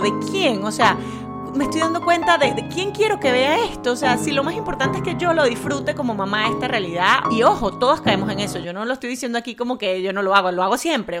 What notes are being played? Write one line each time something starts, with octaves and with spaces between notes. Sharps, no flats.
G#2 D#3 A3 C4 D#4 C6
E2 C3 E3 A3 C#6
A2 G#3 C4 D#4 C6
C#6
C6
A5
E2 C#3 G#3 D#4 G#5
G#2 F#3 C#4
A1 G#2 D#3 A3 A5
C#2 C3 E3 C6
E2 C3 E3
D#2 C#3 G#3 D#4 C#6
G#2 E3 C4 D#4 C#6
C2 C3 D#3 F#3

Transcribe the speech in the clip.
¿De quién? O sea, me estoy dando cuenta de, quién quiero que vea esto. O sea, si lo más importante es que yo lo disfrute como mamá esta realidad. Y ojo, todos caemos en eso. Yo no lo estoy diciendo aquí como que yo no lo hago, lo hago siempre.